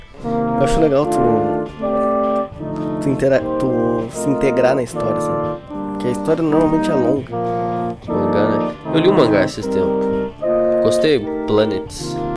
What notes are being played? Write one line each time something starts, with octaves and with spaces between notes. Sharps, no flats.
C3 D#3 A#3
D#3 A3 D4 F4 A4
A3 C4 G4 D5
D3 F3 A3 D#4
A#3 D#4 G4 C5
A3 C4 F4 A#4 D#5
D#3 A#3 F4 A4 D5
G3 A#3 D4
G3 A#3 D#4
A#2 F3 A#3
F3 A#3 D#4 A4 D5
C3 D#3 A3 C4 D#4
G3 C4 D#4 A#4
A#3 F4 C5 D#5
A3 D#4 G4 A#4
C3 D#3 A#3 F4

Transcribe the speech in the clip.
Eu acho legal tu. Tu, intera tu se integrar na história, sabe? Porque a história normalmente é longa. Mangá, né? Eu li um mangá esses tempos. Gostei, Planets.